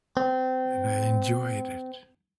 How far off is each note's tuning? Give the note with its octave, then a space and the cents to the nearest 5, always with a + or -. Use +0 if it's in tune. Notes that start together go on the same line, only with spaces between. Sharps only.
C4 -25